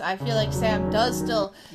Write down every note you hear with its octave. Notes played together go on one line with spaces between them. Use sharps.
C#3
E1
F#3
C#4
D#3
F#3
D#3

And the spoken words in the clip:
I feel like Sam does still